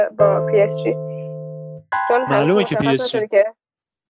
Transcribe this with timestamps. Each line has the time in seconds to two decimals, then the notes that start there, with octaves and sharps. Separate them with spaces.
0.20 D#3 A4 C5 E5
1.92 G5 A5 B5 C6 F#6 G#6